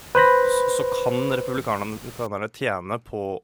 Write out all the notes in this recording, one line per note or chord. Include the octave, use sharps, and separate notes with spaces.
B4 C5 B5 A#6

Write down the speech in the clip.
så kan republikanerne tjene på